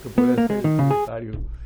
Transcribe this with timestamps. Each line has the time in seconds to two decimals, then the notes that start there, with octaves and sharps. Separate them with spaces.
0.18 B3
0.38 A#3
0.50 G#3
0.64 D#3
0.79 C#3
0.91 G#4